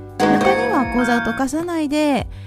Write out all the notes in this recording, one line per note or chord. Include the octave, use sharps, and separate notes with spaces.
A#2 D#3 G#3 A#3 F#4 B4 F#5 G#6
E3 C5 F#5 C#6 C#7
F6 G6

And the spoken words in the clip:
中には口座を溶かさないで